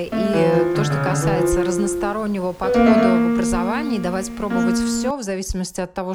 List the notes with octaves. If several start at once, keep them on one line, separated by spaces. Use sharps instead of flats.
A3
E3
F3
D3
C#3
D3
E3
F3
B3
A#3
A3
A#3
A#3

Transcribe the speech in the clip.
И то, что касается разностороннего подхода в образовании, давать пробовать все в зависимости от того,